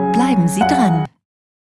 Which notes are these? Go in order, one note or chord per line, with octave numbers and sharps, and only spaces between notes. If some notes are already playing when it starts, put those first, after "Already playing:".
Already playing: C#3 F#3 G#5
F#5